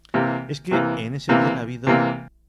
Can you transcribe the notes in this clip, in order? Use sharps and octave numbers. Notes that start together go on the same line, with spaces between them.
C3 E3 A#3
C3 E3 A#3
C3 E3 A#3
C3 E3 A#3